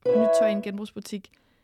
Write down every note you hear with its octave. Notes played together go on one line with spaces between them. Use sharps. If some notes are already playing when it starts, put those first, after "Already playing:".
E4 B4 C#5 E5